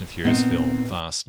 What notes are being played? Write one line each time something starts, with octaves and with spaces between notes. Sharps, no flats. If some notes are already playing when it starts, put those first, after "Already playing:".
A#2 B3 C4 D#4